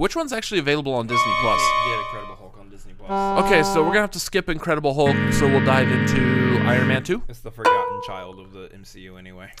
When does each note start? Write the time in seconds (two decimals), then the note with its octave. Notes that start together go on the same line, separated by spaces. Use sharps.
1.11 D5 D#5 C6 C#6
3.09 G3
5.06 G#2 D3 A#3
7.65 A#4 B4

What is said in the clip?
Which one's actually available on Disney Plus? You can't get Incredible Hulk on Disney Plus. Okay, so we're gonna have to skip Incredible Hulk. So we'll dive into Iron Man two. It's the forgotten child of the MCU anyway.